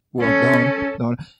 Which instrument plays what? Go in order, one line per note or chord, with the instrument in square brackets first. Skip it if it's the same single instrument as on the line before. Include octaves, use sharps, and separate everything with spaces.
[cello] C#4 A4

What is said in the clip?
Boa, da hora, da hora.